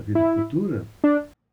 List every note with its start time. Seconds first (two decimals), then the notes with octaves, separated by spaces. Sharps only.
0.15 E4
1.04 D4